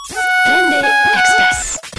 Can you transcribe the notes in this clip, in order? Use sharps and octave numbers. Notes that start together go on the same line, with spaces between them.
F#5
G#5
F#5